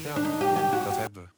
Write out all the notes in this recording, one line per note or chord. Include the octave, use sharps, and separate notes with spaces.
D4
D#4
G4
G4
F#4